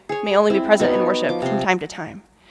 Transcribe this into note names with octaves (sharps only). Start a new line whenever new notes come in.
G#4 C#5
C4 E4
B3 D#4 F#4
C#5
F3 D6
C3 C6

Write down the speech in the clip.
may only be present in worship from time to time.